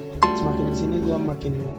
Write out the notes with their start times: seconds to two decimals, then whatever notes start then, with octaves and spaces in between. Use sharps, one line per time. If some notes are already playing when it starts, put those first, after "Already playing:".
0.23 G3 A3 F4 F#4 A5 C6